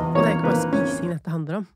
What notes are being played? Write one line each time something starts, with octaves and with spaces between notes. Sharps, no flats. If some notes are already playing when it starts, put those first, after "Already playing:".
Already playing: E2 D#5
A#3 C#5
A#3 B4
C#4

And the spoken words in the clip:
Og det er jo ikke bare spising dette handler om.